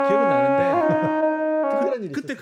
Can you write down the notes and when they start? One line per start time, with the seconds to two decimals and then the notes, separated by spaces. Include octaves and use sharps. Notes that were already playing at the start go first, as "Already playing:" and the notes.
Already playing: C#4
0.74 F4
0.81 D#4
1.22 D#4
1.63 C#4